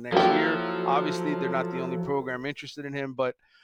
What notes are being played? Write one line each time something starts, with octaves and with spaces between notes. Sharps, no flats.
F3 F#3 A#3 E4 F#4 G4 A4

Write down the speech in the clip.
next year. Obviously, they're not the only program interested in him, but